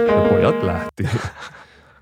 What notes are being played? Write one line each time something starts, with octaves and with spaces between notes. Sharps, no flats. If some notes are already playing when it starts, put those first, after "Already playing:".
Already playing: A#3
G#3
A#3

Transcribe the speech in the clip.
ja pojat lähti.